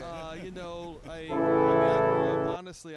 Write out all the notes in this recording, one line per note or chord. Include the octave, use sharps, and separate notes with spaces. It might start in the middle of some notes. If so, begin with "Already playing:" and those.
A1 A2 C#3 E3 E4 A4